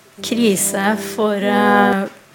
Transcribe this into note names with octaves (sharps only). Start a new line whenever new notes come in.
G2 E3 G3
B2 G3 B3